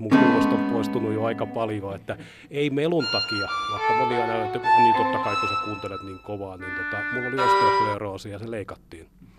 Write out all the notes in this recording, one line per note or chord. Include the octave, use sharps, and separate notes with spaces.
G#3 A3 B3 C#4
F6
D6
A4
F#4
A5
C4
E6
D4
G3 A#4 B5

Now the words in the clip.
Mun kuulosto on poistunut jo aika paljon, että ei melun takia, vaikka moni aina, että niin totta kai kun sä kuuntelet niin kovaa, niin tota, mulla oli osteokleroosi ja se leikattiin.